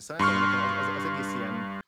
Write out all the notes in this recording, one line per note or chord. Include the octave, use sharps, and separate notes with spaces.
G2 C6 C#6 F6